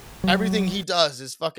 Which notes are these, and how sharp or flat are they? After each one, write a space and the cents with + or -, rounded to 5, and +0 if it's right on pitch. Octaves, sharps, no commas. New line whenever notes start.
F#3 +20